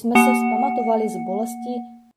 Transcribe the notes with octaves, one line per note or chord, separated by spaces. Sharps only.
A#3 F#5 C#7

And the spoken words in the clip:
jsme se zpamatovali z bolesti,